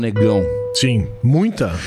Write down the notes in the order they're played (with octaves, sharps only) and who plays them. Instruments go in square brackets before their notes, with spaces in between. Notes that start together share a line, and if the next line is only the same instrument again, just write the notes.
[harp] B4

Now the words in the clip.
negão. Sim, muita.